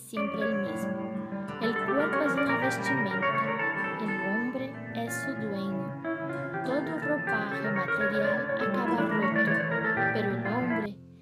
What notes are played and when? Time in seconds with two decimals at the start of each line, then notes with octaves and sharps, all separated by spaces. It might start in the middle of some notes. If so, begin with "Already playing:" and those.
0.17 C#4 D5
0.33 F3
0.41 C#5
0.50 D3
0.66 A2
0.82 G3
0.98 A2
1.15 D3
1.32 G3
1.48 D3
1.63 D3 A4
1.76 A4
1.81 A3
1.88 G4
1.96 D3 A#4
2.12 C#4 C#5
2.26 A#4
2.29 F3
2.38 D5
2.46 A#2 A#4
2.61 C#3 G4
2.78 G3
2.86 A#4
2.94 C#3
3.11 D3 A#4
3.23 C#5
3.27 A3
3.35 C#5
3.43 D3 A#4
3.59 E3 A4
3.76 G3
3.84 A4
3.93 E3
4.08 D3 A4
4.25 G3
4.41 D3
4.58 A#2
4.74 A3
4.91 A#2
5.07 C#4 F4
5.23 E3
5.39 C#3
5.56 C#4
5.71 E3
5.89 C#3
6.05 C#4 E4
6.22 E3
6.29 F4
6.37 C#3
6.53 E3 G4
6.69 A#3 A4
6.86 E3 A#4
7.02 C#3 A4
7.18 F3
7.27 G4
7.35 C#3
7.51 C#4 A4
7.64 A#4
7.68 E3
7.76 C#5
7.84 C#3 A#4
8.01 D3 C#5
8.15 A3 C#5
8.25 D5
8.34 D3
8.49 A2 C#5
8.61 A4
8.66 G3
8.74 F4
8.83 A2 E4
8.98 E3 D4
9.11 A#4
9.14 A3
9.23 C#5
9.32 E3 D5
9.47 E3 C#5
9.60 C#5
9.64 A3
9.72 A#4
9.81 E3 A4
9.97 A#2 G4
10.13 A3
10.29 A#2
10.45 D3 F4
10.62 F3
10.70 E4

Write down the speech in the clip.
siempre el mismo. El cuerpo es una vestimenta el hombre es su dueño. Todo ropaje material acaba roto, pero el hombre,